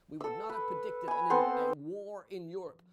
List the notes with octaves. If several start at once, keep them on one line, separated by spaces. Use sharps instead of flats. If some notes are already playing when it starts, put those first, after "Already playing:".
A4 E6
B4
G#5 B5
B3 C4 A4 C6